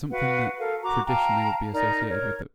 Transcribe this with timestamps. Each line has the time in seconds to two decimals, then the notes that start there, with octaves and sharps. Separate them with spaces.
0.11 F#4 B4 F5 F#5
0.58 A4 A#4 F5
0.83 F#4 A#5 D6
1.06 F5 G5 A5 A#5
1.73 D#4 A#4 D5 A#5
2.09 A#4 C#5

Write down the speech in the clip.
something that traditionally would be associated with the,